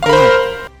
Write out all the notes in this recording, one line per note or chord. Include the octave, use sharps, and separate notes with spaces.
A#4 C5 F5 B5